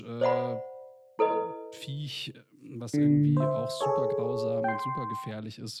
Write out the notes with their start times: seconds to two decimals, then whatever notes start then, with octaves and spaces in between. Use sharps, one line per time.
0.21 C5 D5 E5 F#5 B5
1.19 E4 A4 B4 D#5
2.94 D3
3.37 C5 E5
3.81 G#4 A4 C#5
4.64 G5 C6